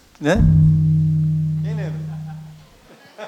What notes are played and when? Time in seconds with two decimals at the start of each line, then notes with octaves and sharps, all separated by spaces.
0.35 F#2 D#3